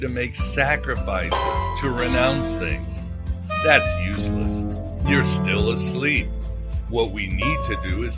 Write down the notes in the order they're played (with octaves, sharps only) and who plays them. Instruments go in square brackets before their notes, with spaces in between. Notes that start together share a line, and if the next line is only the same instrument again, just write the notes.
[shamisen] G3 C#5 [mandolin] B5 C6
[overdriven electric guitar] A#3 [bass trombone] E4
[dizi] D#5
[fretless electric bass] G#2
[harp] D3 F#3 E4
[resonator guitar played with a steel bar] C#5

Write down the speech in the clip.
to make sacrifices, to renounce things. That's useless. You're still asleep. What we need to do is